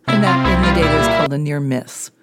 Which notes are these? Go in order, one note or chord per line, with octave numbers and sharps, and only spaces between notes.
C3 E4
C4 F4
C2 E4
G3 F4
A#2 E4
A#3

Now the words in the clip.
And that in the data is called a near miss.